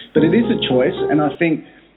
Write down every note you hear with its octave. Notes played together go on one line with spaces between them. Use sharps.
C#2 C3 F3 A3 C4 A#4
G#4
F#4
G4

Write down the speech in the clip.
But it is a choice, and I think